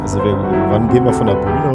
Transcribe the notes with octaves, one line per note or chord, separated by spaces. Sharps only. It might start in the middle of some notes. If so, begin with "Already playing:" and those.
Already playing: G1 B3
B3
C5
G2
F#4
F#3 E4
F#4
D2 G4
C4 F#4
C3 A4
G3 B4
E1 G4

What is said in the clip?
Also wir, äh, wann gehen wir von der Bühne?